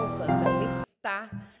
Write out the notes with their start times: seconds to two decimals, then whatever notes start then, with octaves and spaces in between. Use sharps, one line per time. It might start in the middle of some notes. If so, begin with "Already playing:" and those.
Already playing: E2 B2 G3 D6
0.28 C2 C3 F3 F5
0.46 C5